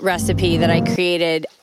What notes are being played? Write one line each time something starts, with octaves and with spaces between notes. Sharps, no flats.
A1 G2
A2 C3 D#3 E3 F#3 A#3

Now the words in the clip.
recipe that I created